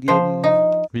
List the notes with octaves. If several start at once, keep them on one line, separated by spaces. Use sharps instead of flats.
F3 C5
D#4